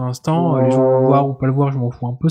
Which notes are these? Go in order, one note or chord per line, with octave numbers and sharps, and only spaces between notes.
C3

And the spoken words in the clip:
l'instant, les gens vont le voir ou pas le voir, je m'en fous un peu,